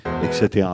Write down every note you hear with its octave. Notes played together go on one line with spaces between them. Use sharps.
E2 B2 G#3 C5
B4